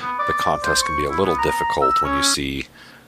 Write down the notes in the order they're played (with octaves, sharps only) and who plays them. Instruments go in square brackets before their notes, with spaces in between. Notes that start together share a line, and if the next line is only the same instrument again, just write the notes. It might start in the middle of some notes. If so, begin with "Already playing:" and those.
[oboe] B3
D5
C5
C#6
E4
B3
A#5
E6
C#4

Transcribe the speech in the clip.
the contest can be a little difficult when you see